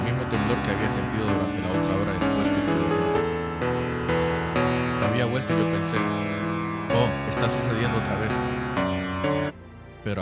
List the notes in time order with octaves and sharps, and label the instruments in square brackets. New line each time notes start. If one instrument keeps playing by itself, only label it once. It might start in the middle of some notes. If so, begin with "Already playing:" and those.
Already playing: [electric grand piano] C#2 B2 D4
C#2
B2
G#2 D4
E3 D4
G#2 C#4
D4
E3 G#4
G#4
G#4
E2 A4
B2 B4
E2 B4
B2 C#5
G#2 D5
E3
G#2
E3
C#2 C#5
B2
C#2
B2
F#2 D5
D3 C#5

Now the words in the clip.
mismo temblor que había sentido durante la otra hora después que estuve dentro. Había vuelto y yo pensé, Oh, está sucediendo otra vez. Pero